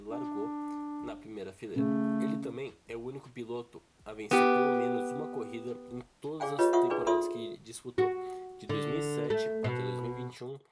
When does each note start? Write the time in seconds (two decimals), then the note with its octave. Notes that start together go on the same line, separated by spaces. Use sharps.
0.09 D4
1.76 C#3 A3
4.31 B3 G4
6.40 G#4 D5 F5 G5 G#5
6.59 F4 G4 B4 C#5 D#5
6.73 F4 E5 F#5 C#6 D#6
6.90 D4 D#4 F#4 G#4 B4 D5
7.07 F4 A4 D5 E5 C6 D#6
7.98 F#4
8.69 D3
9.30 A3
9.64 B2